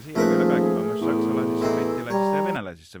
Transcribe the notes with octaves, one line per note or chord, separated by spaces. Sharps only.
D#1 F3 A3 G#4 A#4 B4
E2 A2
E3 C4 D#4 A4
G3 C#5 A#5